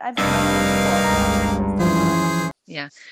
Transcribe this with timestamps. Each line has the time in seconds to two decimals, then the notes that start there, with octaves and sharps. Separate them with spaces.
0.18 F1 C2 G2 C3 A#3 D#4 F5 E6
1.04 G1 C#2 A#5
1.80 F#2 E3 F3 C#4 G#4 C5